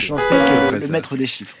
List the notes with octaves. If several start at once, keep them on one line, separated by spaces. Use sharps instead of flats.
G#4 B4
C#4
A#3
B3